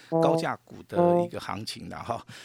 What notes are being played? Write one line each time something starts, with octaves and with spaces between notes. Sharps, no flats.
E3
F3